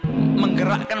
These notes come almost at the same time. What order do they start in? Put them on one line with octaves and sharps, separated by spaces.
D#3 A#3 C4 A3